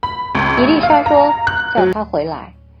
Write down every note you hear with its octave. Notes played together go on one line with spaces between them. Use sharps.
B5
C#2
A1
F5
A#5
F#6
F#3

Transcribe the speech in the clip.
伊丽莎说：“叫他回来。”